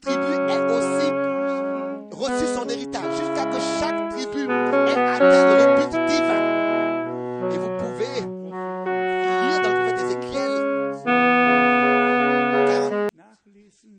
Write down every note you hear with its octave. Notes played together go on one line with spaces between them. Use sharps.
F#3 C#4
C#3
F#3
F#3
G#3
G#3
G#3 B3
C#3 C#4
C#3 E4
G#3
G#3
G#3
B2 B3
C#4
B2
B3
F#3 C#4
B2
B2 E4
G#3
B2
B2
F#3
B2
F#3
F#3
F#3 F#4
F#3
B2
B2
G#3 C#4
C#3
E3 B3
C#3
C#3
C#3
C#3
G#3